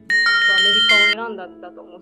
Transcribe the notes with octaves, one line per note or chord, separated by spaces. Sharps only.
A#6
F6
A#6
G7
G7
C7